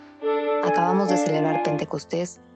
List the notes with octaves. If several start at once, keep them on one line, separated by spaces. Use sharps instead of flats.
D4 A4
A4
G#5
A4
D4 F5
F4
D4 G#5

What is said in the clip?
Acabamos de celebrar Pentecostés,